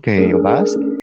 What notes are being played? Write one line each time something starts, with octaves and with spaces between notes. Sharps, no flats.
A3 C#4 D4 G#4 A#4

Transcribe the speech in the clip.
Que vas